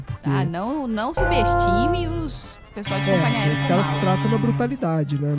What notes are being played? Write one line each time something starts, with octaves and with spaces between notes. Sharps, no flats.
E1 G2 C3 F3 F4 C5 G#5 A5
C#3 G3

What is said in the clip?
Porque, Ah, não, não subestime os pessoal de é, companhia aérea os com caras mala. É. tratam na brutalidade, né?